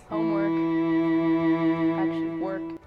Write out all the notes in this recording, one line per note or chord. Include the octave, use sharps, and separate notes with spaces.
E3 E4